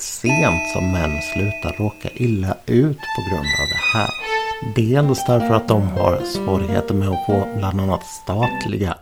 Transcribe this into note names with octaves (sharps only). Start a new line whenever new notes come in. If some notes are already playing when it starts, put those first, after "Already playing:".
D#4 E5 A5 D#7 E7
A5
B6
D#6
A4
C4
G5
A#3
F#3
C5
F4
G3
A#3
G5
A#3
A5
C3 G3 B3 A5